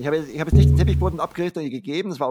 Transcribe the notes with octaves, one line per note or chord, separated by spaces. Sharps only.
D#2 C#3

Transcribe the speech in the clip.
Ich habe jetzt, ich hab jetzt nicht den Teppichboden abgerichtet und ihr gegeben, das war